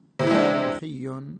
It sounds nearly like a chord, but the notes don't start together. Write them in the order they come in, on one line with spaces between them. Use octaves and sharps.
C3 E3 E4 G#3 D4